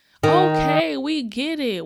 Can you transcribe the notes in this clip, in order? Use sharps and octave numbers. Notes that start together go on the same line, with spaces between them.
D#3